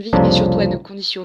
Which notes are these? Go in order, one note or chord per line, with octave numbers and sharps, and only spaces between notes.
C2 F2 C#3 F3 A#3 D4